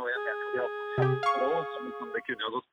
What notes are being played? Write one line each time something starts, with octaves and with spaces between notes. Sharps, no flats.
G#4
C3 G4
F5 C#6